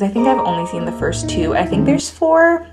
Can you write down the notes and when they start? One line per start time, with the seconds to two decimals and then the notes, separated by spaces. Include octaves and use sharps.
0.15 G#4 C5 D#5 A#5 D6
0.77 A#3 E5
0.99 B1 A2
1.23 D#2 D#4
1.41 E4 E5
1.71 D#3 F3 C4 C#4 A4